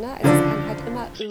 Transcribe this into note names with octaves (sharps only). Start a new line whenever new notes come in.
C#2 D3 F3 D4